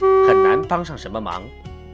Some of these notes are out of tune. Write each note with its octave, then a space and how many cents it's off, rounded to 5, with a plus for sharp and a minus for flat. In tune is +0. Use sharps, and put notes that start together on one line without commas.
G4 -40